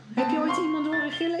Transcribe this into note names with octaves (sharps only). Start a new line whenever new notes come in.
B3 C4 A5
F5 C6 C#6
A6
G7